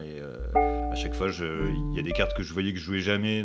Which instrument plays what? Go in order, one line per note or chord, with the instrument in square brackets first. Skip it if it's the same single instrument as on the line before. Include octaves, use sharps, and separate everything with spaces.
[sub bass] A#1
[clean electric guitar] D4 [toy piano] A4 F#5 G5
[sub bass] E1 [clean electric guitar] D3
[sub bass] F#1 [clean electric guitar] D5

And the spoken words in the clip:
Et euh, à chaque fois, il y a des cartes que je voyais que je jouais jamais,